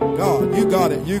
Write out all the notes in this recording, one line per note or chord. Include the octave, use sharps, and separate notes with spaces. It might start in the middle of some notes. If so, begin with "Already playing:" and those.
C#3 A4
C#3
G#4
F#3
G4
A3
C3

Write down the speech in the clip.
God, you got it. You